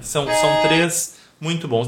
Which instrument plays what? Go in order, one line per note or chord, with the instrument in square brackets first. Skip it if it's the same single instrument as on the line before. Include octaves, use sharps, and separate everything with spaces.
[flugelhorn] D#4 [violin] G#4